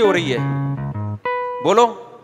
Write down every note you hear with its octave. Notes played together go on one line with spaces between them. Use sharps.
D4
C2
C#3
C#2
G#2
B4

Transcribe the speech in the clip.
ہو رہی ہے بولو